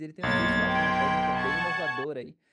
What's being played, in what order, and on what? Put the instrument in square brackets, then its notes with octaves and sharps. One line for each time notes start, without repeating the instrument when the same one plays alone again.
[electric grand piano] B1 [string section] G2 A#3 A6 [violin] C#5 C6 [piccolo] G#6
[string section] B4 G5 B5 [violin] C6
[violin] F#5 [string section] A5 C#6 [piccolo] G#6